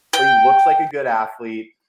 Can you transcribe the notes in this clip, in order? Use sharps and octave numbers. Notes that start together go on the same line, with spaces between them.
G5